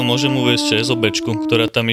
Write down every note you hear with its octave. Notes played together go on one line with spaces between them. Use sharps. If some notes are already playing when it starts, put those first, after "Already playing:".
Already playing: D4
F4
E4
E4
D#4